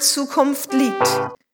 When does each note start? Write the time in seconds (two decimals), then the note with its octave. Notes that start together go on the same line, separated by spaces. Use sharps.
0.71 G4
1.00 A2 C#3 B4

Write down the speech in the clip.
Zukunft liegt.